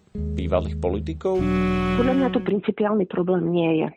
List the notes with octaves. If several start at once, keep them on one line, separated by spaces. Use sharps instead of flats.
D#2 G#3
E1 F#3 D4